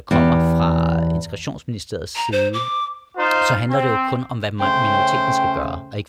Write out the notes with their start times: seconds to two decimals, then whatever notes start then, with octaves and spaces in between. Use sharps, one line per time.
0.11 E2 G4
2.16 A#5
2.32 C5
2.53 D6
3.16 D#4 F4 C5
3.70 C4
4.59 C#3 A3 C#4 C5 G5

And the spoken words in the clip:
kommer fra integrationsministeriets side, så handler det jo kun om, hvad minoriteten skal gøre, og ikke